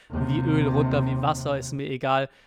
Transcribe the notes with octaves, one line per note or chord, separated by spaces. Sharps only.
D#2 C3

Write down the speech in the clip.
wie Öl, runter wie Wasser, ist mir egal.